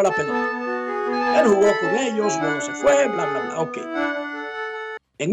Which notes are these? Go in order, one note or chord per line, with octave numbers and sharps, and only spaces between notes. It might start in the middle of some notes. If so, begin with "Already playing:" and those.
A4 A5
B3
A5
B3
A5
F#4
G#4
B3
G#5
A5
B3 G#5
A5
E4
A4 B5
C#4 A5
C#4
E4 G#5
D4 F#5
D4
G#4
G#4
A4
B3
B3
E4
D4 F#5
D4
A4
A4
A4